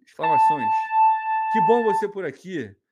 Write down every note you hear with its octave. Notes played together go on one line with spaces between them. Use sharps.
A5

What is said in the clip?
Exclamações. Que bom você por aqui.